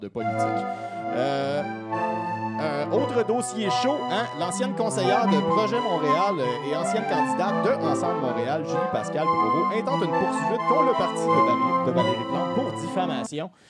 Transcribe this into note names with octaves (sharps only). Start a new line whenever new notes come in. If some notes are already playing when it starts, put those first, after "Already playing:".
A2 F5
B3
G3
A2
A2
B3
G3
A2
A2 G5
A3
F3 A5
A2
A2
A3
F3
A2
B3 B5
B2
B3
B2
B3 B5
B2
B3
B2
B3
G3
E3
C3
B3 G5
G3
B5
E3
C6
C3
D3 B5
C4
G3 C6
D3
D3 B5
C4
E5
G3
F5
D3 G5
C4 A5
A3
E3 D5
A2
C4 G4
A3
A4
E3
B4
A2
E3
B3
C5
G3
D5
E3
E3 C6
B3
G3
E3
E3 B5
C4
A5
A3
A5
E3
E3 C6
C4
A3 B5
E3
A2 C6
C4
F3
A2
A2 B5
C4
F3
A2
D3
C4
A3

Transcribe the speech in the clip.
de politique. Euh, euh, autre dossier chaud, hein, l'ancienne conseillère de Projet Montréal euh, et ancienne candidate de Ensemble Montréal, Julie Pascal Provost, intente une poursuite contre le parti de, Vari- de Valérie Plante pour diffamation.